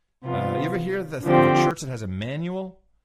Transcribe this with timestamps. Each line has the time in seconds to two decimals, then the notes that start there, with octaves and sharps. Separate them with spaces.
0.24 C3 F3 B3 F4
1.23 D3 F3 C4 G4